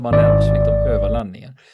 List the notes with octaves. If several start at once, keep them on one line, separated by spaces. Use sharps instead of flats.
G#1 D5